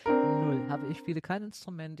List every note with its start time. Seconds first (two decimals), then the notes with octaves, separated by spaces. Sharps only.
0.06 C4 D4 A#4